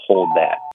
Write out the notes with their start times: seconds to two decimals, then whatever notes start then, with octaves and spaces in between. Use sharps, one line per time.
0.15 A#5
0.23 A5
0.31 F#5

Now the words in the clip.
hold that